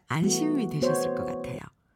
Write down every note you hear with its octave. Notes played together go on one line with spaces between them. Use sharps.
E3 G3 A3 B3 F#4
B3 F#4 C5 C#5